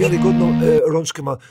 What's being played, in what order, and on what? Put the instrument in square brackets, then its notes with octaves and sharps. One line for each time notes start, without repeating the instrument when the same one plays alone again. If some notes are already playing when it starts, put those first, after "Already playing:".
Already playing: [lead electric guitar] D#3
[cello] A#3